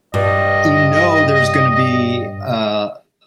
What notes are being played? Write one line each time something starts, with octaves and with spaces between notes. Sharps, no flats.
G2 D#5